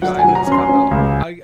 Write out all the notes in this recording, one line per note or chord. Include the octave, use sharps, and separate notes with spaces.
F#3 F#5
G#5
F#3
A#5
C#4 C6
C#4
C#2